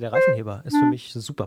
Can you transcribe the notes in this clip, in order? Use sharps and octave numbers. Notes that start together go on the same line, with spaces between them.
C5
D4